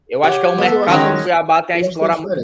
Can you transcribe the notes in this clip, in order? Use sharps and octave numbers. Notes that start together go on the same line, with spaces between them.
G4 C#5 F#5
B3 A4
D#3 F#3 G#3 C#4 G5